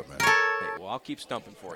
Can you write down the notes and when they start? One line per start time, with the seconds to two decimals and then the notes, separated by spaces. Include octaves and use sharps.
0.20 A#4
0.23 C#5
0.27 A4